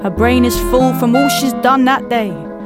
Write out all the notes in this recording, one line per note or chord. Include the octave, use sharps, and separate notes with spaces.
E2 F4
E1
E3 C4
F5
A#3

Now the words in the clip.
Her brain is full from all she's done that day.